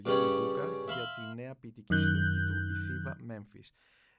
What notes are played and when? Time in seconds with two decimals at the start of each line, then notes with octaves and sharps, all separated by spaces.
0.06 G2 C#3 G3 C#4
0.88 E5 F5 B5 C6
1.90 F#2 D#3 F#6 G6